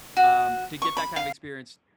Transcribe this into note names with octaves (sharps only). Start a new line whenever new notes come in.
F#4
C#6
B5
F5